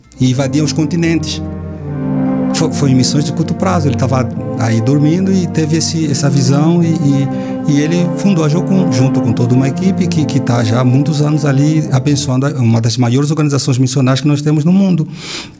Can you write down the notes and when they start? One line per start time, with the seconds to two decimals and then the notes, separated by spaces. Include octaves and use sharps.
0.16 G2 D3 A3 C4
0.99 F2 D#3 G3
1.82 D3 G3 C4
2.66 G2 F3 A#3
3.49 G2 F3 A#3
4.33 A#2 A3 C4
5.17 G2 D#3 A#3
6.00 D3 F3 A#3
6.83 A#2 G3 C4
7.67 D3 A3 C4
8.50 D3 A3 C4
9.33 G2 F3 A#3
10.17 A#2 A3 C4
11.00 D3 A3 C4
11.84 F2 C3 D#3 A3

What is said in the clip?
e invadiam os continentes. Foi, foi em missões de curto prazo. Ele estava aí dormindo e teve esse, essa visão e, e, e, ele fundou a Jocum, junto com toda uma equipe que está já há muitos anos ali abençoando uma das maiores organizações missionárias que nós temos no mundo.